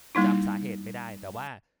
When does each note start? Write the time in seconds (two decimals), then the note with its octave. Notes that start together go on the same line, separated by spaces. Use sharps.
0.15 G3 A#3 D#4 E4